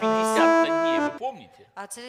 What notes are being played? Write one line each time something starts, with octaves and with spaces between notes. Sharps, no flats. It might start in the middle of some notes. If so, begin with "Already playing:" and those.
Already playing: A3
E4
E4
D4